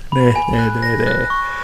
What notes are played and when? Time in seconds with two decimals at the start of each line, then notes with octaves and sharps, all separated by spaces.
0.12 B5
0.36 G#5
0.59 F#6
0.83 A#6
1.07 F#6
1.30 C#6